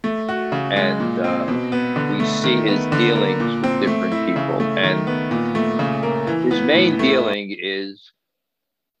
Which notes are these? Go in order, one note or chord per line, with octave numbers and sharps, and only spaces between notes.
A3
F#4
C#3
G#3
A#2
C4
B2
B3
D3
A3
D#3
B3
D3
A#3
A#2
C4
A3
E4
C#3
A3
D#3
B3
A#2
A3
C#3
A#3
E3
B3
A2
A3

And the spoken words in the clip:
and uh, we see his dealings with different people, and his main dealing is